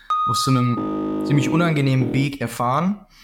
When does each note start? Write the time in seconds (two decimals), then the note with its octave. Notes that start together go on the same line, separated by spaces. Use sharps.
0.10 D#6
0.77 G#1
1.99 E1